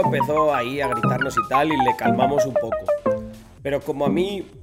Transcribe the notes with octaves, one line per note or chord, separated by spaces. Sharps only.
C3 G3 A#3 A5
A#5
C6
D#6
C3 D#3 G3 D#6
F6
D#6
C6
A#5
G5
A5
A#2 G3 A#3 F5
F5
D#5
D5
D#5
D5
A2 A3 C5
D3 G3 A#3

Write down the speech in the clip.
empezó ahí a gritarnos y tal y le calmamos un poco. Pero como a mí